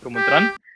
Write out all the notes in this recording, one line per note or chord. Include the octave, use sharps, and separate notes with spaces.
G4